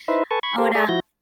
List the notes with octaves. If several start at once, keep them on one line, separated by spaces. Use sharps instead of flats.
D#4 E4 B4 C5 E5
A4 B4 G#5 A5 C#6
B5 C#6 G#6
G4 A4 A#4 C5
G#4 A4 D5 E5 G#5 A#5
F3 E4 F#4 G6 A#6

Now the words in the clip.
Ahora,